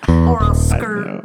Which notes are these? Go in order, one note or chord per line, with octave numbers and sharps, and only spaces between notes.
E2
D#1